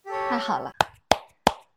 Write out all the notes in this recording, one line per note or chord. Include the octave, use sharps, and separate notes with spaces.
G4 A4 C#5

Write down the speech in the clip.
太好了。